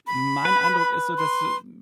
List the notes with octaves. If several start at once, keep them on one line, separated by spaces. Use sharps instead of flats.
B5
B4
C6